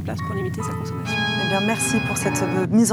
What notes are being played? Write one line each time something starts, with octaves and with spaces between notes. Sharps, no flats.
C#6 A#6
A4 B5 D#6
G#3 A3 G#5
G4
D#2 C3 G#5
F#2 D3 C#7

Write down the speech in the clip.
place pour limiter sa consommation. Eh bien, merci pour cette mise